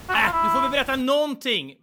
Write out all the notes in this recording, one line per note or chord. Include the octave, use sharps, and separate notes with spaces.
F#4
C#4
A3
F4
E4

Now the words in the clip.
Äh, du får väl berätta någonting!